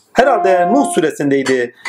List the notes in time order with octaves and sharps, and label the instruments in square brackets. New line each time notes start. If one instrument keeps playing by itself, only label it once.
[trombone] F4